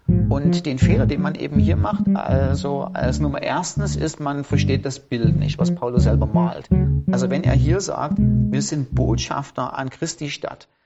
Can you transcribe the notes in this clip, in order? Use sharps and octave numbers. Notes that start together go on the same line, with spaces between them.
A#1 G#2 F3
F3
A#1 G#2 F3
F#3
G1 F2 D3 G#3
G3
G#3
G3
G1 F2 D3 F#3
D2 D3
D2 D3
G1 G2 D3
G1 G2 D3 F3
F3
D2 C#3 F#3
F3
D2 C#3 F#3
F#3
C2 B2
G3
C2 B2 G#3
C2 B2